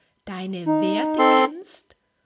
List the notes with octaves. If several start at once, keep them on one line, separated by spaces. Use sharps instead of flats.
D#4
C4 A4 C6